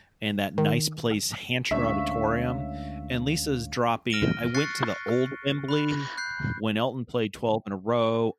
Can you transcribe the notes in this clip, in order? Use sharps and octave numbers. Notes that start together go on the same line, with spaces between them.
D#3
D2 G#3 C#4 D4 C#5 E5 F5
F6 A#6 D7 D#7 G7
C#6 F#6 A6 C7 C#7
B5 F#6
F#6 G6 C7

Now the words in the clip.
and that nice place, Hancher Auditorium? And Lisa's dropping, I went to the old Wembley when Elton played 12 in a row.